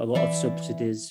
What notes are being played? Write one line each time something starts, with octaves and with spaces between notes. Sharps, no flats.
E3 D5 E5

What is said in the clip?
a lot of subsidies